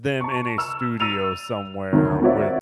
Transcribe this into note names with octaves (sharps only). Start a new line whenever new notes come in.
A5 C#6
E6 F6 E7
E6 A6 D#7 F7
D2 D#3
A#3 C4 F#4 C#5 D5 E5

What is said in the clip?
them in a studio somewhere with